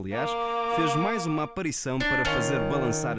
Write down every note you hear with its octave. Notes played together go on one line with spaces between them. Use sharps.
A#3 D6
D4
D#3 C#4 F4